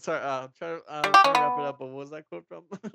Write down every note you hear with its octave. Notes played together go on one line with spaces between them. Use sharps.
G3
G4
C#4
B3